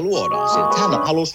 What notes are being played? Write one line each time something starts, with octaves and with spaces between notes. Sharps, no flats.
F#4
G#4 D#5
G#3 A#3 F#4
B4 C#5 D#5 G5
C#4 D4 B4 E5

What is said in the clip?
luodaan. Siitä. Hän halusi